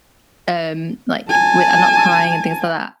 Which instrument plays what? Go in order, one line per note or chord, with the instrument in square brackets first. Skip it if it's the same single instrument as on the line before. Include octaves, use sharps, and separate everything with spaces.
[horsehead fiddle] G#5 A5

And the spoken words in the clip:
um, like, with and not crying and things like that.